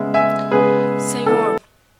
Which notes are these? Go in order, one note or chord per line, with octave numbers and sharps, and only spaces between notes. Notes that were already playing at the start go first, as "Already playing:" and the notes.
Already playing: C#3 G#3 B3 E5
E5 G#5
C#3 G#3 B3 G#4 B4
E3 B3 D4 A4